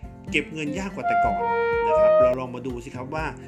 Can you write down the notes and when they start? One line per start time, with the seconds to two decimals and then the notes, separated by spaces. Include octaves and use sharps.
1.04 F5
1.41 A#4
1.90 D#5